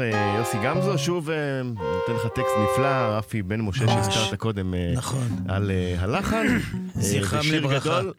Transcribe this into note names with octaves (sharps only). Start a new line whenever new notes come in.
F4 G4 C5 D#5 G#5
C#3 C#5
A#4 C5
G4 C5
G3 D5 D#5 G#5
G2 F#3 B3 C4
G3
G#1
F#3
G#2 F3 A3